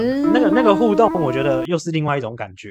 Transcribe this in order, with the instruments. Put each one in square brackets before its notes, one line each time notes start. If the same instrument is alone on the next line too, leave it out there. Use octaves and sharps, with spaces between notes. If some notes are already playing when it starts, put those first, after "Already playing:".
[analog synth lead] E4
D4
D#4
D#4
E4